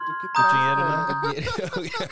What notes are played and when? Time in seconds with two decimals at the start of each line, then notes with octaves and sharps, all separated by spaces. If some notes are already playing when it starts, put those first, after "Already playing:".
Already playing: C6 F6 G#6
0.35 A#5 D#6 G6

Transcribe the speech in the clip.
Do que O dinheiro, é, né?